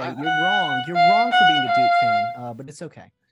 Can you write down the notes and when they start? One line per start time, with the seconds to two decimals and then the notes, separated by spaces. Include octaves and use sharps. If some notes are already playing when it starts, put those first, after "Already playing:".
0.25 F#5
0.96 F5
1.32 F#5
1.67 F5